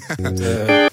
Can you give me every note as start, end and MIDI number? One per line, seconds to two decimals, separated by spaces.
0.19 0.56 42
0.69 0.88 62
0.69 0.88 68
0.69 0.88 74
0.69 0.88 79